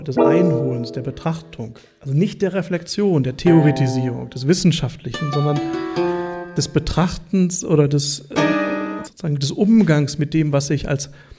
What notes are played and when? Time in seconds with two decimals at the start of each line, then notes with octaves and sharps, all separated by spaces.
0.17 B3 E4 G#4 A#4 D5 E5
3.47 C3
5.14 D5
5.33 F#5
5.56 E4
5.73 F#4
5.96 F3
8.36 G3 D4 D#4 G#4 D5 D#5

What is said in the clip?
des Einholens, der Betrachtung. Also nicht der Reflexion, der Theoretisierung, des Wissenschaftlichen, sondern des Betrachtens oder des, äh, sozusagen des Umgangs mit dem, was sich als,